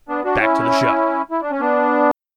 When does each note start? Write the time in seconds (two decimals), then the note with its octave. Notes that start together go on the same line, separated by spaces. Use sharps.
0.09 B3 D4
0.24 D4 F#4
0.40 C#4 E4
1.31 E4
1.41 D4
1.51 C#4
1.60 B3 D4